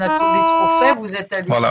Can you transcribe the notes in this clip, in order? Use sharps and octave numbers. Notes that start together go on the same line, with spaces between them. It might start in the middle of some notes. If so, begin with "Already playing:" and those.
D#4
E4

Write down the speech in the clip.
avez trop fait, vous êtes allé Voilà.